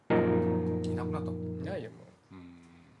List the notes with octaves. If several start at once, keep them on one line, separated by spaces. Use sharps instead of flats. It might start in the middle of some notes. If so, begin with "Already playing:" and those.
F#2 A#2 F3 D#4 A#4